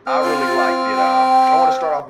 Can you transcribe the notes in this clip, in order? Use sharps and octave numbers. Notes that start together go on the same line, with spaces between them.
C4 F6
F4
G5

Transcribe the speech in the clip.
I really liked it. Um, I want to start off